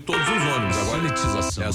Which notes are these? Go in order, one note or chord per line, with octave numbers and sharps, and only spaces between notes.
G4 A#4
F4 A4
E4 G4
C4 E4
C4 E4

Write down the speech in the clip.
todos os ônibus. A agora, sanitização, É a né?